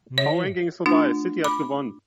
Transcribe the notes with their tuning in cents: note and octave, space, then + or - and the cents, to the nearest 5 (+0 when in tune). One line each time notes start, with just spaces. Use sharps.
C#5 +0 E5 +0
A3 +0 D4 +15 F4 +10
B5 +0 D6 +10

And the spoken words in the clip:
Nee. Power Ranking ist vorbei. City hat gewonnen.